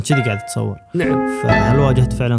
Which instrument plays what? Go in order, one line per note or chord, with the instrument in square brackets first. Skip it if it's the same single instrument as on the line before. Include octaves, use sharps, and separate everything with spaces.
[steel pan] F5
[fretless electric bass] C4 [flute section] G#4
[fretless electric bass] A#1 G#2 B2 [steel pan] E5 A5